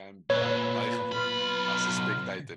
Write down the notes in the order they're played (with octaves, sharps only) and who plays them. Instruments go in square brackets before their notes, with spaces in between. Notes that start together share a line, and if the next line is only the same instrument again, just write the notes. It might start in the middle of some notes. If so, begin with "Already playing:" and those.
[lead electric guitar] A#2 [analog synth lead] B4 [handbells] C#5
[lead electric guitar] B1 B5 [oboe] F4